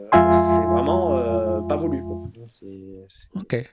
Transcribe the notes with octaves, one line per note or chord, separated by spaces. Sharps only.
F2 G#3 F4 E5 G#5 C6